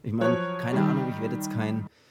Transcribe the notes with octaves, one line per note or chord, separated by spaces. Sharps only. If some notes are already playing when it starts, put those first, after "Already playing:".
F3 F#3 C#5 F#6
D#3 G3 G4